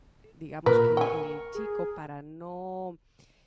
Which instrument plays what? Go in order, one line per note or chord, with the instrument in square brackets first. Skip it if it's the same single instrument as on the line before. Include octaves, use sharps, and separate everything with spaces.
[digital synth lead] A#2 [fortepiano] A#4 [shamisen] B4
[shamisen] G5 G#5 [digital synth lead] C#6
[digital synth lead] G#4